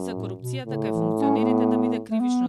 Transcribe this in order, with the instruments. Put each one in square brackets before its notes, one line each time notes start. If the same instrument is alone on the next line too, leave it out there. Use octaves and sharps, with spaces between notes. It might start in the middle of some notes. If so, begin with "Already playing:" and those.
Already playing: [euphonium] F#2
[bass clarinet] A2
B2
[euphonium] A2 [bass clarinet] C#3
[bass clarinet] E3
C#4
A3
B3
A3
B3